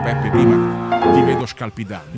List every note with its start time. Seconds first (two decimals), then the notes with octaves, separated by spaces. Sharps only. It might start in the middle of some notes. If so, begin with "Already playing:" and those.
Already playing: D#2 C#3 G#3
0.32 A#1 A#2 F3
0.92 F5
1.02 F2 F3 G#3 G#5